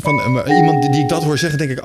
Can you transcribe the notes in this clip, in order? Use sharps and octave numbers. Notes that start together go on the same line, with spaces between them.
D5 B5 C#7
D4 G#4 F#5 G5 A#6
G#6